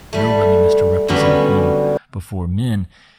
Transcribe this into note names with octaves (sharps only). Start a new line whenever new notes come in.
G3 A3
D3 F#3 G3 B3 C#4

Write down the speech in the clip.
your willingness to represent him before men.